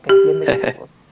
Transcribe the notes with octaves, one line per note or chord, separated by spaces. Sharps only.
G4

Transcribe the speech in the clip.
que entiende que pues,